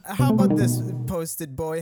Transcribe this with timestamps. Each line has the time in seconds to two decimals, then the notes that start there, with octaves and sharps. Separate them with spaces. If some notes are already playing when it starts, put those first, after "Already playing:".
0.19 C3
0.30 A3
0.40 G3
0.50 D#3
0.61 B2